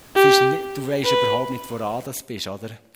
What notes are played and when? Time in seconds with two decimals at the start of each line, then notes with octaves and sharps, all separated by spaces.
0.15 G4
1.05 B4